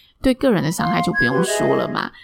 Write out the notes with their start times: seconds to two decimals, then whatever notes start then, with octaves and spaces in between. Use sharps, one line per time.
0.58 B5
0.79 F5 C6
1.14 G#6
1.30 F#4 G4 B4 C6
1.47 G#4 D#5 E5